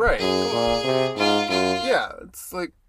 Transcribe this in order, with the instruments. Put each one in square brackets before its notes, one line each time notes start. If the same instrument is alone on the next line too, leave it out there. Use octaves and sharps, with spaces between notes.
[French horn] F#2 [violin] G#4
[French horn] A#2
C3
[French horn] G#2 [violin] F4
[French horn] F#2 [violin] F4